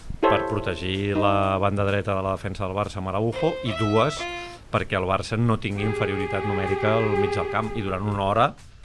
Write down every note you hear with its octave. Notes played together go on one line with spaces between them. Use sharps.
E4 G4 A4 C5 C#5 E5
D#4
C5
E5
F4
G4 G#4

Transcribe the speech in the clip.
per protegir la banda dreta de la defensa del Barça amb Araujo i dues, perquè el Barça no tingui inferioritat numèrica al mig del camp. I durant una hora